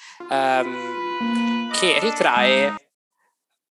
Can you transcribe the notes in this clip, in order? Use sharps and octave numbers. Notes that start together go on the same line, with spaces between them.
F4
B4
A#3
A4 D#5 D6
D4
G#3 D#4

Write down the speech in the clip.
um, che ritrae